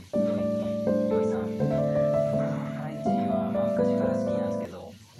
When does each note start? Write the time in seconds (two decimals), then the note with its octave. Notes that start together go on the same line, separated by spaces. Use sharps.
0.13 A2 G3 D4 D5
0.38 D5
0.62 D5
0.86 A2 G3 D4 C5
1.11 A4
1.36 A4
1.59 D3 A3 C4 C5
1.71 E5
1.78 D5
1.95 D5
2.14 E5
2.32 D3 A3 C4 E5
3.05 A2 G3 B3 F5
3.30 E5
3.55 D5
3.78 A2 G3 B3 B4
4.03 C5
4.26 D5